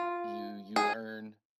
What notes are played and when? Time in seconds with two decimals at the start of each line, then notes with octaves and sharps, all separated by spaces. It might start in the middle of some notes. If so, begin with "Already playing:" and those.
Already playing: F4
0.76 G#4